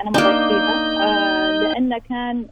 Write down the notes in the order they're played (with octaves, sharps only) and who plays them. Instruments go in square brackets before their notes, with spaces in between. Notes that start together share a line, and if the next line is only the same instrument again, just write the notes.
[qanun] A#3 D4 [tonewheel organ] D#4 G6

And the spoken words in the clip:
أنا مريت فيها. آه لأن كان